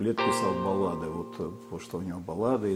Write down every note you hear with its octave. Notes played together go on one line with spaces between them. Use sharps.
A#2 G4 C5 A#5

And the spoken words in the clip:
лет писал баллады. Вот, э, потому что у него баллады